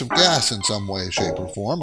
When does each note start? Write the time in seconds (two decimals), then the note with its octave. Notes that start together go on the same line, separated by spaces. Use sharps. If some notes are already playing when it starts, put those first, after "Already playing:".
0.10 G#3 D4 E4 G4 E5 F#5
0.61 B5 C6
1.17 E2 B2 D#3 C#4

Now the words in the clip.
of gas in some way, shape, or form.